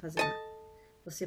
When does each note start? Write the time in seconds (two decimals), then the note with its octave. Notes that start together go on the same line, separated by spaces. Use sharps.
0.17 A4 D#5 A5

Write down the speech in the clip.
fazer nada. Você